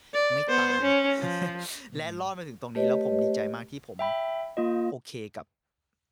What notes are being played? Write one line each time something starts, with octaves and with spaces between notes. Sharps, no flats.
D5
B3 C5
C#4
F3
A3 G4 B4 C#5 D#5
E5 G5 B5
A#3 F4 D#5